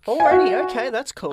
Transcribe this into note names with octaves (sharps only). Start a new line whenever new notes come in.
G#5
F5
F#4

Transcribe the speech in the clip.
already. Okay, that's cool.